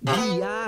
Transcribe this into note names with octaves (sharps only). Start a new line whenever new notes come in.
C3
F3
B3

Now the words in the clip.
guiar